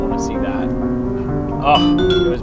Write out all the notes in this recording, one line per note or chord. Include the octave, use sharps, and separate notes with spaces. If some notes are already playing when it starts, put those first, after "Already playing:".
Already playing: G3 A#3 B3 C#4
A#3
C4
B2
B2
G3
D3
A#3
F3 D4
F#2 F#4
F4